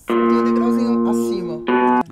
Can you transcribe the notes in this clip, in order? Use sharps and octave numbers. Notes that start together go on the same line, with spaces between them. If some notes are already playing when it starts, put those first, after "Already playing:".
A#2
B2